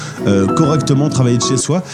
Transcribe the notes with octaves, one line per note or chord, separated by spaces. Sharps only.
B2 F#3 E4
E3 B3 E4 E6
E6
C#3 G#3 C#4 E4
C#3 F#3 E4
B2 F#3 C#4 E4 C#6